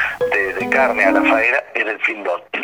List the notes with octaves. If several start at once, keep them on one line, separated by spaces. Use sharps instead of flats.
B4
G#3 B3
C#4 D#4